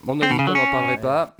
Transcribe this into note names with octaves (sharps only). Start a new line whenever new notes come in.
C4
B2
C#3
F#3
C#4